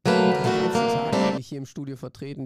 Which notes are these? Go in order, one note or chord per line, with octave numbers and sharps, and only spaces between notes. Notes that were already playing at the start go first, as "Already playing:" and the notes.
F#3 A3 A#3 B4
D2 A#4
E3 A3 B3 D4 F#4 A#4
C3 A#3
G3 A3 C4 D4 E4